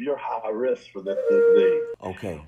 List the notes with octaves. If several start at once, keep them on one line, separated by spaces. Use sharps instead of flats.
D5
C5
A#4